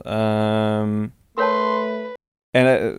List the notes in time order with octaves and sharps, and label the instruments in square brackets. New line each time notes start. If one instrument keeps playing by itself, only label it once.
[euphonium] A3 [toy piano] A#4 C#5 A5 [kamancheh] B4 [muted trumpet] C6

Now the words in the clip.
Um, en,